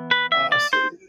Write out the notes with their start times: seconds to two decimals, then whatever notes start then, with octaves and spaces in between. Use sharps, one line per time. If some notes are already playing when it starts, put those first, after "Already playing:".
Already playing: E3 B3
0.11 B4
0.32 E5
0.52 D5
0.73 C5